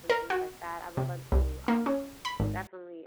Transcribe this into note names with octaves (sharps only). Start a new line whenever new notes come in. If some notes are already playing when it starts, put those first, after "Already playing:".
A#4
F#4
C3
C2
A#3
C#4
B5
G#1